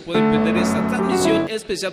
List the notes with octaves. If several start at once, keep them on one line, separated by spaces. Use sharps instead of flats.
D3 A3 A4
G1
F#2
F#2
F#2 G4
F#4
G1
E4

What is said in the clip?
pueden perder esta transmisión especial